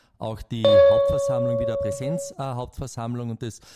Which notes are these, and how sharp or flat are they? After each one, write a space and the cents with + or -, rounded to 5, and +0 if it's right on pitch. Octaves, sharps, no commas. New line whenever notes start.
C#5 +10